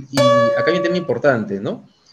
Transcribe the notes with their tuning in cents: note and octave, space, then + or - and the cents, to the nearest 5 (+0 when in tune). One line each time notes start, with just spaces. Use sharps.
C#5 +45